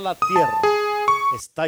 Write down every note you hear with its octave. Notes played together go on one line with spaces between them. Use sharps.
D#6
A5
G#4
C#6